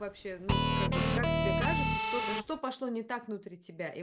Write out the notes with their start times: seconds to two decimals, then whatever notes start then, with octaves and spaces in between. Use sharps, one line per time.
0.49 D#1 G2 B4
0.92 A3 C4
1.23 E4
1.61 G#3 A4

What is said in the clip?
вообще, ну, как бы, как тебе кажется, что-то, что пошло не так внутри тебя, и